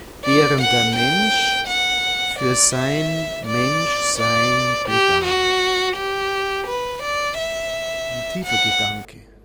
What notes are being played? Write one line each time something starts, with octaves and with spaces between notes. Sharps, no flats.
D5
F#5
G5
F#5
D5
E5
D5
D5
G4
F#4
G4
B4
D5
E5
F#5